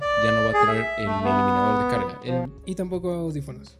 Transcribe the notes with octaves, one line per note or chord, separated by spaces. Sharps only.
D5
G#4
E5
A3
B3
F3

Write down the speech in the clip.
ya no va a traer el eliminador de carga el, Y tampoco audífonos.